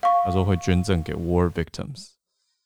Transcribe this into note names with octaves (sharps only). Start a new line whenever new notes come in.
F5 C#6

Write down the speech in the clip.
他说会捐赠给 war victims，